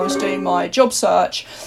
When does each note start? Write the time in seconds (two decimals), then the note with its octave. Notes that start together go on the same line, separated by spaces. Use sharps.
0.01 G#4
0.06 C#4
0.11 C#5
0.15 G4
0.20 E4